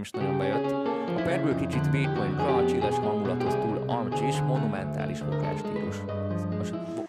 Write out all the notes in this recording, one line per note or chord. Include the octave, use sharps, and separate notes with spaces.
F#4
C#3 G4
C#4
G#4
C#4
A#3 A4
F3
E4
C#3
F2
D3
F2
G4
D3 F#4
F2 G#4
G4
B3
B2 G#4
G#3
B2
G4
C2 G#4
C2
B2
D2 G#4
D3
A3
D2
A3
D2
A#4
G#3 A4
G#3
B4
G2
G2 D#5
F3
G#3
E4